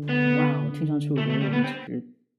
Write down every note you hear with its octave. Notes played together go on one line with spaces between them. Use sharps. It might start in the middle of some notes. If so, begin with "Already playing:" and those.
Already playing: D3
B3
D3
A3
A3
G3
B3
C4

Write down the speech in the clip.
哇，听上去我觉得我们其实。